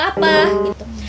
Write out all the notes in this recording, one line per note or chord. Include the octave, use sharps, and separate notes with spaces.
G3
G#3
G3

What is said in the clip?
apa? Gitu.